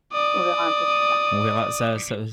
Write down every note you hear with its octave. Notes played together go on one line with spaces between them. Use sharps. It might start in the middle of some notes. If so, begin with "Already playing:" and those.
D5 D#6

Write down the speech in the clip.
on verra un peu plus tard. On verra. Ça,